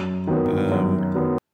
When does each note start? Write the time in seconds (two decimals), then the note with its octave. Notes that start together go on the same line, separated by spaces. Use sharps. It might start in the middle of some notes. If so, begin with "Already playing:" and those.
Already playing: F#2
0.27 D#3 F#3 B3
0.72 F#2
1.15 D#3 F#3 B3